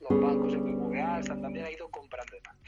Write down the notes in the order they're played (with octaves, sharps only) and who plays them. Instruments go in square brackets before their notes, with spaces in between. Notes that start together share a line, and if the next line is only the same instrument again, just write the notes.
[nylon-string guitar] D2 G3 B3 C#4 G#4